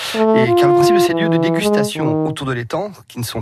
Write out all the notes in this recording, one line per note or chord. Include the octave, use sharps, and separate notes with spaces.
A3
F4
E3
G#3
D#3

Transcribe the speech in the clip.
Et car le principe de ces lieux de dégustation autour de l'étang, qui ne sont